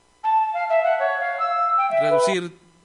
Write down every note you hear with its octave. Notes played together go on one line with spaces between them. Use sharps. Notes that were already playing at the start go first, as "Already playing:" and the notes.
A5
F5
E5
F#5
C#5
F5
E6
G5
E5
B4